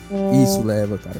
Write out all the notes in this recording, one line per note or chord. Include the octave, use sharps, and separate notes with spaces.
G3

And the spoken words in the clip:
Isso leva, cara.